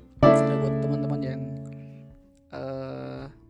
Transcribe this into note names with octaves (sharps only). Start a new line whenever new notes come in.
C#3 A3 D4 E4 D5